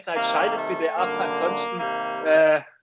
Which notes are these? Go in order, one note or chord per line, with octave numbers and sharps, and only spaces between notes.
C3 D#3 G3 A#3
A3
F#2 D3 G3 A#3
C3 D#3 G3 A#3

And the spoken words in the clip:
seid, schaltet bitte ab. Ansonsten äh,